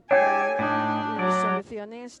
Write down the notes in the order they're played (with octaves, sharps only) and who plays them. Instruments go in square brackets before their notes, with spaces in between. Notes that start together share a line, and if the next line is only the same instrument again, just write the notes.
[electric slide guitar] D4 E4 G4 [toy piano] C#5 G5 [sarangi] G#5
[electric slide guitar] A2 D#4 [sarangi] D4
[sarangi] F#3 [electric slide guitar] D5